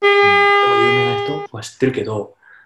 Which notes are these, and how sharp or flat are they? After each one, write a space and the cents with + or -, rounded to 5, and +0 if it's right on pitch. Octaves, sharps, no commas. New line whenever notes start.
G#4 -45